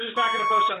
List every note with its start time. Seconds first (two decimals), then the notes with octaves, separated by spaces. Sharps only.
0.17 C#6